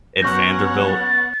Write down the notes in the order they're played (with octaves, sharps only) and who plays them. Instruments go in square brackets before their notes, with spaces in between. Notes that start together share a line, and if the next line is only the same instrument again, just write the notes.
[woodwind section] F#3 C#4 [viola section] B3 C#5 F#5 [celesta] C#6 G6 A#6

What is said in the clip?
at Vanderbilt?